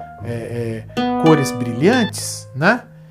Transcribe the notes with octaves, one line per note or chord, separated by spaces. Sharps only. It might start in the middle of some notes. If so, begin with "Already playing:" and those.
B3
D5
A5